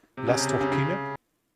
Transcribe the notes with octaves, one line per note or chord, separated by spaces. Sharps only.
C3
C#3
C3
C3
C#3
C#3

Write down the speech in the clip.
Lastochkine